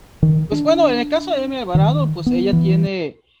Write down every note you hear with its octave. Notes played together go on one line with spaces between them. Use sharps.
D#3
D4
D#3
B3
E3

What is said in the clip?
Pues bueno, en el caso de Emil Alvarado, pues ella tiene